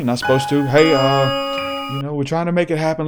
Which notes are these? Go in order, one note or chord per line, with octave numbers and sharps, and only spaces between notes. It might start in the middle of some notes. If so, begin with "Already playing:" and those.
G#5 F#6
C#4 D#6
D7